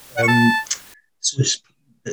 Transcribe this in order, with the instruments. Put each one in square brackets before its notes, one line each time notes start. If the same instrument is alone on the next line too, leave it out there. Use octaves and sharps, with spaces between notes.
[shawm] F#5
C#6
A5